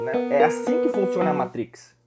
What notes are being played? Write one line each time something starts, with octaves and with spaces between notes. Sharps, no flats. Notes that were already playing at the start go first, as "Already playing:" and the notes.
Already playing: A#4
B3
A#4
B3
B3
F#3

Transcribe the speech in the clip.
Né? É assim que funciona a Matrix.